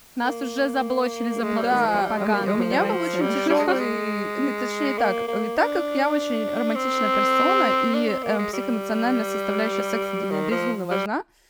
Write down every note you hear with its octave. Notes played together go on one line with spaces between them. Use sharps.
A#3
G#3
G3
D#3
F3
G3
G#3
A#3
G#3
F3
G3
G3
G#3
G3
G#3
A#3
A#3
D4
C4
D4
C4
A#3
G#3
G3
D#3
F3
G3